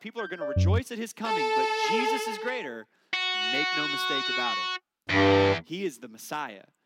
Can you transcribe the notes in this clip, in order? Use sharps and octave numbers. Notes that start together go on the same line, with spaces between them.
G6
D5
F#2
A4 A5
F#4
E2 G2